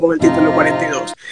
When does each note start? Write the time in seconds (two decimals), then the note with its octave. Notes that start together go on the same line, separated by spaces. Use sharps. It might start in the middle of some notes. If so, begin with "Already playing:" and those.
0.20 A1 F2 C3 D#4 F4 D#5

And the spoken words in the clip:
con el título 42,